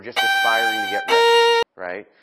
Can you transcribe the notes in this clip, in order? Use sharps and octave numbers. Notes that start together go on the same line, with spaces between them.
G5
A#4